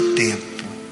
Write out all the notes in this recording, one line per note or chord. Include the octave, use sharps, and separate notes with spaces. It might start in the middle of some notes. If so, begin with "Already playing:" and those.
Already playing: F4